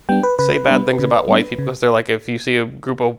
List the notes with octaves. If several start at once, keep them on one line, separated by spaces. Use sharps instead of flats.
G3 B3 D4 G5
B4
C#3 B4
G3 B3 D4
C#3
G3 B3 D4
C#3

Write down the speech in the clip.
say bad things about white people because they're like if you see a group of